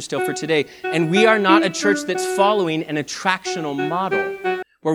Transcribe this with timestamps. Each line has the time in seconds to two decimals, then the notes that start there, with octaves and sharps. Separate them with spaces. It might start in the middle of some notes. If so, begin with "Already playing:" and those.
0.18 F#4
0.84 F#4
1.16 F#4
1.48 E4
1.82 D4
2.14 F#4
3.46 F#4
3.78 F#4
4.11 G4
4.44 F#4